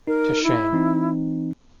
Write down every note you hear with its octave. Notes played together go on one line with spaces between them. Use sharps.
D#4 A#4
E4
E3 C4 D#4